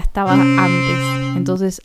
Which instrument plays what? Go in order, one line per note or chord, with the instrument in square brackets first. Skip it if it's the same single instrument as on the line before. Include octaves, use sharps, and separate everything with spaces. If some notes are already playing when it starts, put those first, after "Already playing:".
[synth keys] C3 C#4 [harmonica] C4